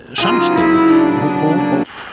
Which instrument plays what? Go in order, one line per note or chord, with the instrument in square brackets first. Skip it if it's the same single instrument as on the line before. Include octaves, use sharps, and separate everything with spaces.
[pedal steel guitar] C#3 F#3 B3 D#4 G#4 [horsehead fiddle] F4
[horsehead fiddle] E4
D4
[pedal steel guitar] C#3 F#3 A#3